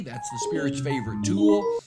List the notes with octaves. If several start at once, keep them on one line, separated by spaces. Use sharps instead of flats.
G#5
A#5
G#4
C#4
C3
A5
G#2
D4
D#4
B5
A#4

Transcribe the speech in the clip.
That's the Spirit's favorite tool.